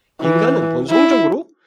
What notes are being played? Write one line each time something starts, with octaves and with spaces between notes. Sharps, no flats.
E3
E4